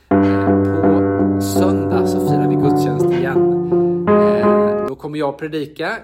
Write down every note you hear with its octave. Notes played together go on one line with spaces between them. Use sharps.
G2
G2
G2
G2
G2
F#3
D3
D3
F3
F3
F3
G#3
G#3